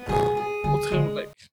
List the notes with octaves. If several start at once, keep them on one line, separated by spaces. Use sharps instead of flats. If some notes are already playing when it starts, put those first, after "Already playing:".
Already playing: B3
B2 G#4
G#4
D3 G#4
D3 G#3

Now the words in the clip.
Otroligt.